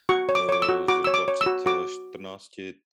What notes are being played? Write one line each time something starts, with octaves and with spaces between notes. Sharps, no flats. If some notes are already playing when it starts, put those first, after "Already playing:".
F#4 C#6
C#5
D6
C#5 D6
E6
F#4
F#4 D6
C#5 E6
D6
C#5
E6
F#4
F#4 D6